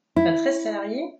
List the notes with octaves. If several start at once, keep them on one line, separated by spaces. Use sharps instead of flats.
E4